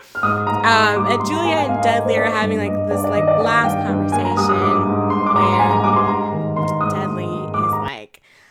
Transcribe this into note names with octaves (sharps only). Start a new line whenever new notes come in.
F6
G#2 D#6
G#2 A#5
G#2 C6
G3 D6
G3 C6
A#5
A#3 G#5
G#5
G#2 F5
D#5
A#3
C5
A#3 D5
G2
G2 D#5
G2 D5
D5
D#3 D#5
D5
D#3 D5
F5
G2 G5
G2
A#3 G#5
A#5
G3 D#6
D#6
G#2 D6
G#2
G#2 C6
D6
G#2 A#5
C6
A#5
G#2 G#5
A#5
G3 D6
C6
G#2 A#5
D#3
D#3 C6
G#2 D#6
G#2
G#2
G#2 D6
A#5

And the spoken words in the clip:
um, and Julia and Dudley are having like this like last conversation where Dudley is like,